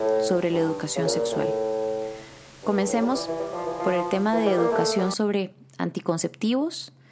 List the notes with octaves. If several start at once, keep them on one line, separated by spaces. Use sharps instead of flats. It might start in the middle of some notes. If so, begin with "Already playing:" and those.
Already playing: A2
G2
C#3
A#2
A2
G2
G2
A2
G3
E3
E3
G3
F3
E3
F3
F3
E3
G3
A#3
A3
G3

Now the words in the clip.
sobre la educación sexual. Comencemos por el tema de educación sobre anticonceptivos,